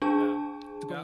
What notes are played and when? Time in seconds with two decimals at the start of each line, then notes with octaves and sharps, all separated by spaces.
0.02 D4 G#4 A5